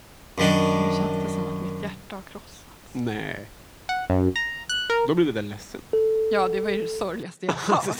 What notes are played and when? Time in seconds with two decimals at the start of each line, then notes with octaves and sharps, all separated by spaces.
0.38 F#2 D#3 D4
3.89 F#5
4.10 F#2
4.36 A#5
4.69 F#6
4.90 A#4
5.93 A4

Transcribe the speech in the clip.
Nu känns det som att mitt hjärta har krossats. Nej. Då blir du väl ledsen? Ja, det var ju det sorgligaste jag Alltså, hört.